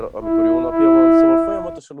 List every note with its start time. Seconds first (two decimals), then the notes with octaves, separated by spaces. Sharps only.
0.22 E4
0.71 E4